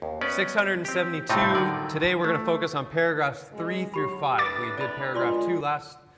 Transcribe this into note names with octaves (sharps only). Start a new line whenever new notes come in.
D#2
B3 C#4 B4 D5
C4 G4
A2 C3 C4 D#4 F4
D3 D#3 D5
A3
F#2 G#3
F#3 G4 B5
A2 D3 B4 D6 A6
D5 B5
F#2 D3 G#3 F4 D5 C6